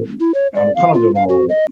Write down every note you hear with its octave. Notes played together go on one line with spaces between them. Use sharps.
E4
C#5
D5
F5
F4
F5
F#4
D#5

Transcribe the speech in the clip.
のあの彼女の